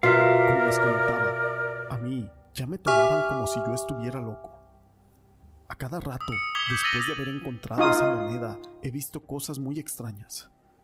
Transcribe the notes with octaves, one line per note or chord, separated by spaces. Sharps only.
B2 F4 A#4 D5 E5 F5
G4 E5 G#5 C#6 D6 F6
D#6 E6
C#7
D6 D#6 G#6 B6 F7 G7
G6 B6 F#7
D6 E6 A6 A#6 D#7 F#7
D#4 F4 D#6